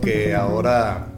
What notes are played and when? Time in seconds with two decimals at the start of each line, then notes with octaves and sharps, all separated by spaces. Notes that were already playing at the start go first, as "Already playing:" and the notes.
0.03 G3
0.14 D#3
0.26 E3
0.37 A#2
0.48 F3